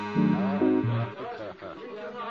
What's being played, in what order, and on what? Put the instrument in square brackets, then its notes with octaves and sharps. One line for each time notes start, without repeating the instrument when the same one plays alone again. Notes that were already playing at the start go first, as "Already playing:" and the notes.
Already playing: [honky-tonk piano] G#2
[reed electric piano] D#3 F#3 A3 D4
G3
C4 D#4 F#4
A#2